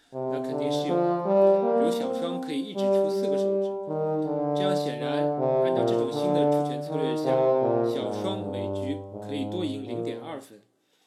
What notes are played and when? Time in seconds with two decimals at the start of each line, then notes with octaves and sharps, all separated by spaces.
0.14 C3
0.51 D3
0.89 F3
1.26 G3
1.63 A#3
2.01 C4
2.76 G3
3.13 G3
3.88 D#3
4.25 D3
5.00 D3
5.38 C3
5.75 A#2
6.13 D3
6.88 D#3
7.25 C3
7.62 A#2
8.00 G#2
8.38 G2
9.13 G#2
9.87 A#2